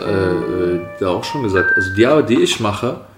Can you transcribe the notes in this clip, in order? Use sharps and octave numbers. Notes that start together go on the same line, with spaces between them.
E3
D5
A#5
G6